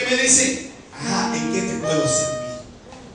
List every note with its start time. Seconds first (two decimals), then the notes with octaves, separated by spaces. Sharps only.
1.02 A#3
1.83 D#5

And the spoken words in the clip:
qué me dice? Ajá, ¿en qué te puedo servir?